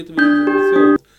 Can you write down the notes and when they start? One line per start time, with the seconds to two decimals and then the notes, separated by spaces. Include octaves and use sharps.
0.18 D4 G6
0.47 G4
0.76 D4